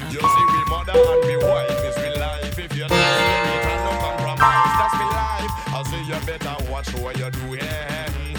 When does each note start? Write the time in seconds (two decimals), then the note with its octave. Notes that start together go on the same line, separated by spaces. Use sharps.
0.24 C#6
0.94 B4
1.43 D5
2.90 A#2 F3 A#3
4.40 A5 A#5 C6 D6 E6 G6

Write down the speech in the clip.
You see, we mother and me wife is real life. If you diss them, it and no compromise. That's me life. I say you better watch what you do yeah.